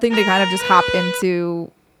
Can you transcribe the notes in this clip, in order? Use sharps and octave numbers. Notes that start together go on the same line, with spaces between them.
A#4
B4